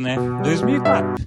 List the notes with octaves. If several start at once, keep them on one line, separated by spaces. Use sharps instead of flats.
B2
G3
B2
G2 E5